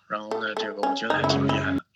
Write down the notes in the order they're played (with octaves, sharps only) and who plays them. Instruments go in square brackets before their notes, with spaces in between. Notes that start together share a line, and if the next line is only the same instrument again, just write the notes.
[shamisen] A3
A3
C#4
[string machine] F#2 C#3 G#3 C#4 [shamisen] D#4
[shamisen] E4
F#4
E4